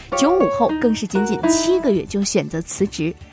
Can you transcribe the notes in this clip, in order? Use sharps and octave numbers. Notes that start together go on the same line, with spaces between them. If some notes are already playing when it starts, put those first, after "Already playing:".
F4 G4 C#5
C#5
D#4
F#4 A#4
D#4 E4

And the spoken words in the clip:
九五后更是仅仅七个月就选择辞职。